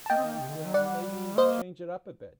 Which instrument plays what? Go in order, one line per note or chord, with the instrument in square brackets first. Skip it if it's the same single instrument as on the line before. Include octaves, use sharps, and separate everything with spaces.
[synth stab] A5
[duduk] A#3 [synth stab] D#5 G5
[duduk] C4
A#3
C3
D3
D#3
F#3
[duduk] G3 [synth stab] D5 F#5
[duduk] A#3 [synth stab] C5 D#5